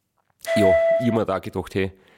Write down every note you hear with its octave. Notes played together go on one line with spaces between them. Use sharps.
E5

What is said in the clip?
ja, ich habe mir da gedacht, hey,